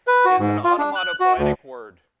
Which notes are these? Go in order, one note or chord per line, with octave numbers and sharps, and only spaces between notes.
B4
F#4
G#2
F4
D4
F#6
F#4
D2